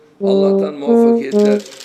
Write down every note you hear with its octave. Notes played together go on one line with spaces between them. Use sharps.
G3
A#3
G#3